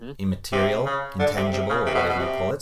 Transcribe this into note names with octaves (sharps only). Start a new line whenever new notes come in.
C3
C#3
D3
C3
C3
C#3
C3
B2
B2
C3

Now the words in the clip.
immaterial, intangible, or whatever you call it.